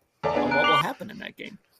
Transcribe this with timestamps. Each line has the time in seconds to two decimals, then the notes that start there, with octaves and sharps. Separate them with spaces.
0.23 E2 A4 D5
0.35 B3 D4 G#4
0.51 A#5 F#6 D7
0.64 D6 C7 F7 G7